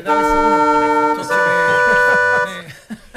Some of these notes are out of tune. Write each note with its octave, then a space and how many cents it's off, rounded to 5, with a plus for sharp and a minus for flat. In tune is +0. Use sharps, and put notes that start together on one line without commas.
D4 +35 A#4 -35
B4 +0 D5 +0